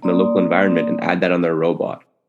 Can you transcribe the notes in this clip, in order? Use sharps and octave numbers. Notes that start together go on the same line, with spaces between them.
A#3 D5 C6 D#6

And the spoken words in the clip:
from their local environment, and add that on their robot?